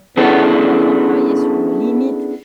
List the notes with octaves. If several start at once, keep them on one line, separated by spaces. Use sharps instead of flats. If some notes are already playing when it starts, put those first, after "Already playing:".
B3 C#4 D4 E4 G#4 A4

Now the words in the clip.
peurs, on va devoir travailler sur nos limites,